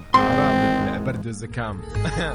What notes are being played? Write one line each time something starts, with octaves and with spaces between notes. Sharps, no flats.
G#1 E2 G#3 C4 C6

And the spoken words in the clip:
أعراض البرد والزكام.